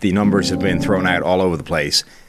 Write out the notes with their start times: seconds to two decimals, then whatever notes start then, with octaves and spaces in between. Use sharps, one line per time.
0.24 E3 G3 A#3 C4
0.38 C4
0.53 C#4
0.67 C#3 F3 A3 C4 D4
0.81 C#4
0.96 C#4